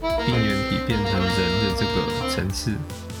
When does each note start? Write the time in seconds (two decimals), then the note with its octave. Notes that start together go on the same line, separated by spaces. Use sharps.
0.03 E4
0.18 A#3
0.32 G#3 C4
0.90 A#3
1.05 A#3
1.14 C4
1.19 A#3
1.78 A#3
2.06 A#3
2.21 C4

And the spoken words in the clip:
病原体变成人的这个层次，